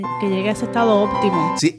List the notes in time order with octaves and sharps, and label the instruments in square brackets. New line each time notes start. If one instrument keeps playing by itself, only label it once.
[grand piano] B2 A5 C6
G3 C4
B2
G3 C4
B2 G5 B5
G3 C4
C6
B2 G5 B5
G3 C4 A5 C6